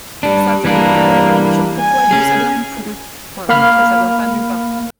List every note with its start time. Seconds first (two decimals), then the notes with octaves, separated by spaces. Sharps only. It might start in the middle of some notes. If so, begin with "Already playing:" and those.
0.23 G3 D4
0.64 E3 G3 A#3 D4
1.80 G#5
2.11 C#4 G#4
3.49 A#3 F5 B5 F6